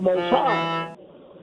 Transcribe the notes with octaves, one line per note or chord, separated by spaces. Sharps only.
F3
E3